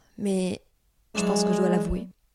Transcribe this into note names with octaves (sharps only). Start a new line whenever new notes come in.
E3 F#3 G#3 D4